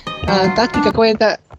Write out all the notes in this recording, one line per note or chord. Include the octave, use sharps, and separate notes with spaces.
D#5
F#3
F4
D4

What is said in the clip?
А, так и какая-то